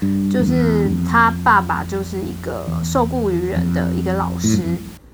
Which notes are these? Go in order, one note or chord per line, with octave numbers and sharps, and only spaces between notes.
G2
F2
E2
G2
F2
E2
F2
A2
G2
F2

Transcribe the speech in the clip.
就是他爸爸就是一个受雇于人的一个老师，